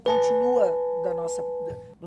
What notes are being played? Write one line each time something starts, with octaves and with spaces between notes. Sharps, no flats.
B4 G#5 A5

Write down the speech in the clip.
continua da nossa, do